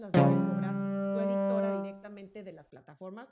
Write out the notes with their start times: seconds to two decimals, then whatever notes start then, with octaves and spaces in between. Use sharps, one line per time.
0.14 C#3 F3 G3